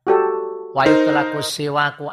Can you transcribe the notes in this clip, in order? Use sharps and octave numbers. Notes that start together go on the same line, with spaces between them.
F#4 G4 A4
D#4 A#4 C5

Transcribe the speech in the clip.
Wayu telaku siwaku